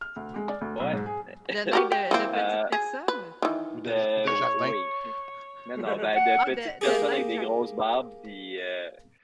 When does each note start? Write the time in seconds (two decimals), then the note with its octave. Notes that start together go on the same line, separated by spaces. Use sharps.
0.01 F6
0.16 D2
0.36 G#3
0.49 D5
0.61 D2
0.80 B1
0.93 G#2
1.06 G#4
1.73 F#4 G4 A#4
1.92 G5
2.11 E3 A#3 C4
2.72 G#4
3.08 B4
3.42 D#3 E3
4.27 C#5
6.15 F#5
6.81 A#3 G4 G#4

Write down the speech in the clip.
Ouais. De de, de petites Euh, personnes? Ou de, Euh, de jardin. oui. Non, non, ben, de Ah, petites de personnes avec des grosses barbes, puis euh,